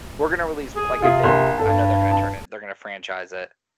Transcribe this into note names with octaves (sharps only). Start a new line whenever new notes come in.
G#4
C3 F4 G#4
A#1 C6
G2 A4
A5